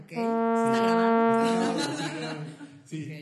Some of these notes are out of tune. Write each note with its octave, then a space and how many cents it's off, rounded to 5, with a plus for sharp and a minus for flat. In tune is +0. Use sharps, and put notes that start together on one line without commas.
A#3 -35